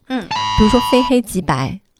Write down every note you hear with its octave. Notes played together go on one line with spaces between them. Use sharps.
A5 B5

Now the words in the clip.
嗯，比如说非黑即白，